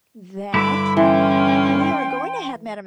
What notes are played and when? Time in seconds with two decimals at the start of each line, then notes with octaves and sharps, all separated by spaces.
0.54 G2 D3 E4 B5 D6
0.97 E3 C#4 G5 C6